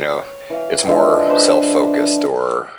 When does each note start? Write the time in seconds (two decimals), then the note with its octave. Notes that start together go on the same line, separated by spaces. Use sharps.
0.14 C#5
0.50 E3 F5
0.86 D3 F3 G#3 E4
1.28 D4 B4 C5 C6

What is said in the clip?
know, it's more self focused or